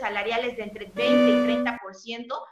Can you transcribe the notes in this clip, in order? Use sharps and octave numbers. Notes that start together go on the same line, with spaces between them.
B3 D5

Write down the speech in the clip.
salariales de entre 20 y 30%,